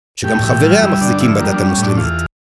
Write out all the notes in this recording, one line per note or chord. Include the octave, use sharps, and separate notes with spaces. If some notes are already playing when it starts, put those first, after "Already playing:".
A2 G4
E3 G4
G3 F4
G2 E4
D3 D4
F3 E4
G3 A#3
D4
G3
C#4
A2
D4
E2 F4